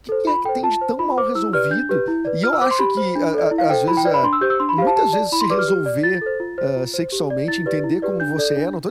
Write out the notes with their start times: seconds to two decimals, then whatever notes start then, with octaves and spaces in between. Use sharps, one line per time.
0.09 A4 C5
0.27 F4 B5
0.45 A4 C5 G5
0.63 F4 A5
0.81 C5
0.99 F4 B5
1.18 C5 D6
1.35 E4 E6
1.53 G4 B4 D5 F6
1.71 D4 G6
1.89 G4 B4
2.08 E4
2.25 B4 D5
2.44 F4 F6
2.53 E6
2.61 C5 D6
2.71 C6
2.79 G4 B5
2.97 C5
3.15 D4
3.34 A4 D5
3.51 E4
3.58 F5
3.69 A4 C5 G5
3.88 E4 B5
3.97 G5
4.05 B4 D5
4.14 B5
4.23 D4 C6
4.33 E6
4.41 G4 C5 G6
4.50 E6
4.60 D4 C6
4.69 B5
4.78 G4 F5
4.82 C5 A5
4.96 G4 A5
5.13 D5
5.32 E4 B5
5.41 C6
5.50 G4 B4 D5 D6
5.59 F6
5.68 G4
5.86 D5
6.03 F4 A6
6.21 A4 C5
6.40 F4
6.58 C5
6.76 F4
6.94 C5
7.12 G4
7.30 D5
7.48 E4 A6
7.66 G4 B4 D5
7.84 E4
8.02 G4 B4 D5
8.20 D4 G6
8.38 A4 D5
8.57 D4